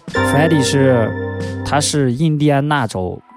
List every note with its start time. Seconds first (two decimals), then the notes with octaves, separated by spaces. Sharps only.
0.14 G2 C4 A#4 A6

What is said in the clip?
，Freddie 是 他是印第安纳州